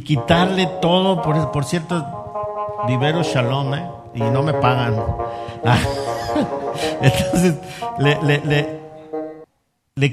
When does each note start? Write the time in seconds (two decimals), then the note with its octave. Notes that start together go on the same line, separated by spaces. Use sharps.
0.16 A#2
0.29 C#3
0.37 D#3
0.59 F#3
0.81 D#3
1.03 F#3
1.17 A#3
1.25 G#3
1.91 A#3
2.12 G#3
2.34 G#3
2.56 G#3
2.78 G#3
3.00 F#3
3.13 C#3
3.22 D#3
3.44 C#3
3.66 A#2
4.21 C#3
4.53 C#3
4.75 C#3
4.97 A#2
5.19 A#2
5.63 D#3
5.84 C#3
6.06 A#2
6.28 A#2
6.51 C#3
6.67 A#2
6.83 D#3
7.00 F#3
7.82 A#3
8.03 G#3
8.25 D#3
8.47 D#3
9.13 D#3